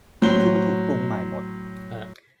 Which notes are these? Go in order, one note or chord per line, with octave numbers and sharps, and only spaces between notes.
A2 F#3 C5 G7